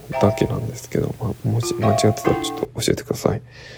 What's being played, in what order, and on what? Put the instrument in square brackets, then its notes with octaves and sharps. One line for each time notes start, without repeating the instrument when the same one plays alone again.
[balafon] C5 E5 G5 A#5
F4
C#5 E5 F5 G5 C#6
D4 E4 F4 A4 F#5 G5